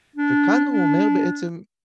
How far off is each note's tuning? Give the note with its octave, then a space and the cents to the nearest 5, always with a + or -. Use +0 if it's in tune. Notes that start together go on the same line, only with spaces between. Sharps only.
D4 -20
D4 -25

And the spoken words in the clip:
וכאן הוא אומר בעצם,